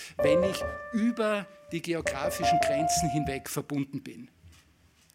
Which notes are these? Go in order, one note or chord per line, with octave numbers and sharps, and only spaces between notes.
D5
C5
D5
D5
D5
D5
F5
E5
F5